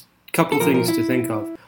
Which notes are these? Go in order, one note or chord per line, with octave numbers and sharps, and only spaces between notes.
A4
A#2 F3 A#4
A#4
E4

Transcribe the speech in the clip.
couple things to think of.